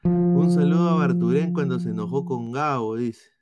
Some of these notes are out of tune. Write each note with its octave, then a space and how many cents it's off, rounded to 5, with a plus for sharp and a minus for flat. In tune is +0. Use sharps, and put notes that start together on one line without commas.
F3 +5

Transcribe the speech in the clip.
Un saludo a Barturén cuando se enojó con Gabo, dice.